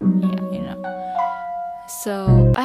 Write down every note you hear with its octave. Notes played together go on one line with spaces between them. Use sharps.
F#3 G3 B3 D#4
C#5
F#5
F5 B5
A1 B2 G3 D#4 F4
C5